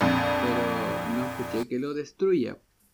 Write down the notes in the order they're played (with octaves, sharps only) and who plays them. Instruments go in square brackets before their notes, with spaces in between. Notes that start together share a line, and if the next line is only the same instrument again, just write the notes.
[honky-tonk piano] A#1 F2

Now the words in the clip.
Pero no escuché que lo destruya,